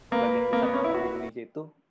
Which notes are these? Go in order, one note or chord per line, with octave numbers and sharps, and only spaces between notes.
A#3 B4
A#3
B3
C#4
E4
F#4